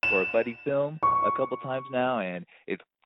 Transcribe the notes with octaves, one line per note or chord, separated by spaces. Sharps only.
E7
C#6